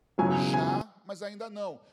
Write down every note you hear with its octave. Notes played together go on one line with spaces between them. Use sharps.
E1 E2 C#3 F#3 G#5
G#5